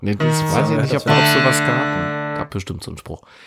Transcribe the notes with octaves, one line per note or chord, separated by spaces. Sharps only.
D#3
D3 A3